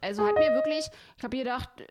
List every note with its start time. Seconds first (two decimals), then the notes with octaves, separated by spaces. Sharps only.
0.19 G#4
0.36 D#5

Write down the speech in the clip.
Also hat mir wirklich, ich habe gedacht,